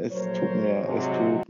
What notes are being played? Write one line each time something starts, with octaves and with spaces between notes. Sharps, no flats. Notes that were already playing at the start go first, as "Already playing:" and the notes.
A#1 F#3 A3 A#4 C5 C#5
G#2 C3 F#3 G#3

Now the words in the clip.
es tut mir, es tut